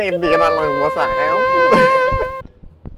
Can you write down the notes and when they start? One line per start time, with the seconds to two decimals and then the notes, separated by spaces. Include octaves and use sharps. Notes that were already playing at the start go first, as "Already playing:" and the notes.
0.25 D5
0.63 C5
1.01 C5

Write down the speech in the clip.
hindi na lang masakit.